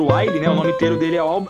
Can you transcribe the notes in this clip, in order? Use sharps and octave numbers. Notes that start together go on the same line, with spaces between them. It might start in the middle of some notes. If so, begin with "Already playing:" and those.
A2 C5
C#5
F3 G#3 C5
C5
A2 B4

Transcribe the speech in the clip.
Wiley, né, o nome inteiro dele é